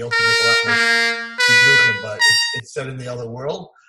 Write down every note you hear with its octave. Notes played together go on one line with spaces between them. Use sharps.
A#4
A#3
B4
A#5